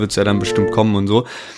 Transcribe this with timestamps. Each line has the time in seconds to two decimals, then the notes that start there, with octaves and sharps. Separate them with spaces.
0.22 A#2 F4
0.45 A4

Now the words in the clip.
wird's ja dann bestimmt kommen und so